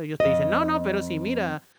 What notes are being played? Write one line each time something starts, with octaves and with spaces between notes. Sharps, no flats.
F2 D#5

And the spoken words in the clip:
Ellos te dicen, no, no, pero si mira,